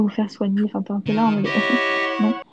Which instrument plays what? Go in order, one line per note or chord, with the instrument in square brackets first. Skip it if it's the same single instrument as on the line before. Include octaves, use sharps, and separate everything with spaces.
[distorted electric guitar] D#3
[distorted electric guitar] E4 [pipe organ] G4 D#5 [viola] C#5 F#5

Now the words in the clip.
vous faire soigner. Enfin, t'es un peu là en mode Non.